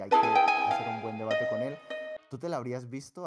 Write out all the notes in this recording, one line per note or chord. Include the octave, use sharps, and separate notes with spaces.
E4 G#4 B4 A5
G#5
G5
G#5
F5
D#5
D#5